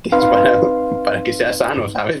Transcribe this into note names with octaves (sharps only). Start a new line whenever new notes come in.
C4 D#4 B4 F5 C6